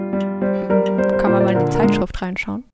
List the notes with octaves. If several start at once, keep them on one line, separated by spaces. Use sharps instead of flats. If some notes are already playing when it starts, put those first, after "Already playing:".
Already playing: G3 F4
G3
G3 C5
G3 A#4
G3 C5
C5
A#2 C5
D5
D3 A#4
A#4
G#3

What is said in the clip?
Hm, kann man mal in die Zeitschrift reinschauen?